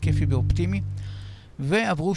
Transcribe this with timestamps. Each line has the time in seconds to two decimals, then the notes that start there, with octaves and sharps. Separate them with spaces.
0.02 G1 D3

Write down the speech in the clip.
כיפי ואופטימי. ועברו